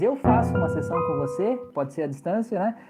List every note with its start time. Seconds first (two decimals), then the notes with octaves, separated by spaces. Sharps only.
0.24 F2 B2 B3
0.54 G#2 B4 F6
0.93 B4 C6 D#6